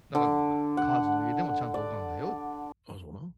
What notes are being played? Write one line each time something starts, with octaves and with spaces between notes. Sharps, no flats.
D3
F#5
D5